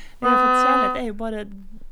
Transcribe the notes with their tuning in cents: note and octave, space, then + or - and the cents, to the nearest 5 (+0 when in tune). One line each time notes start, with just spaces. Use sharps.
B3 +40